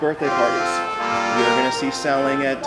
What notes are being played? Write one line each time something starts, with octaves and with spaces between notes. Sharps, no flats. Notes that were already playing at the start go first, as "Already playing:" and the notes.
C4 F4 G4
A4
G3 A#3 F4
G4 A#4
C4 F4
A4